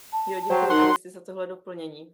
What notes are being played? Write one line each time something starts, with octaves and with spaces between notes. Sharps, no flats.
A5
F#3 C5 G5
D#4 A#4 F#5 C6